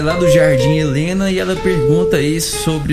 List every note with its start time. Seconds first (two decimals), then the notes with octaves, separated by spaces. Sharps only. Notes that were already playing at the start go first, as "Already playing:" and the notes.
0.10 C5
0.59 A#4
1.56 A4
2.53 G#4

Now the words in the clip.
lá do Jardim Helena e ela pergunta aí sobre